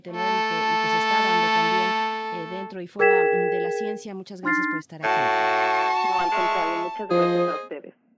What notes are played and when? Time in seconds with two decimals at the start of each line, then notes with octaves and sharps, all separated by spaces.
0.13 A3 A4
2.99 G#4 A#4 G5 G#6 B6 E7
4.43 D4 D#4 C6 F6 A6 C7
5.04 A2 F#4 A5 C#6
6.32 G#3 E5 C#6
7.11 F3 G#4 C5 D#5